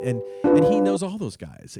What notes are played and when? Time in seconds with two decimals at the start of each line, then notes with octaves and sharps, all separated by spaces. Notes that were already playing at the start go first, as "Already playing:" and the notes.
Already playing: G4 B4
0.44 D4 F4 B4